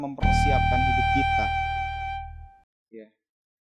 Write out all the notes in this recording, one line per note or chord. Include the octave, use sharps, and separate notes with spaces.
D#1 G5